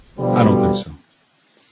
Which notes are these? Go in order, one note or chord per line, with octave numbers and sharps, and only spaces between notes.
B2 D3 F3 G3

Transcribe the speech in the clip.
I don't think so.